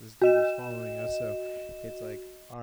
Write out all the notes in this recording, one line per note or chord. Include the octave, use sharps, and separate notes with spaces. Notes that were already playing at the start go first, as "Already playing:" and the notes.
F#4 D#5 E7